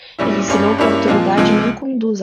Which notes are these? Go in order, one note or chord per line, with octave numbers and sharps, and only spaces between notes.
A#1 A#2 G3 C#4 E4
G#1 G2 G3 C#4
G2 G3 A#3 C#4 E4
A#2 F3 G#3 C4 F4
C#2 C3 F3 G#3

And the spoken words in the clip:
Ele ensinou que a autoridade não conduz